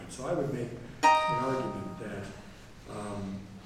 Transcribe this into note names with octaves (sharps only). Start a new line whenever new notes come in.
D#5 G5 A#5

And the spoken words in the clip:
And so I would make an argument that um,